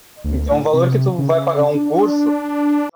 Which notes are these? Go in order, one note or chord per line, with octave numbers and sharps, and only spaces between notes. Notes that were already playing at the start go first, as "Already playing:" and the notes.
D2
A2
C3
C#3
D4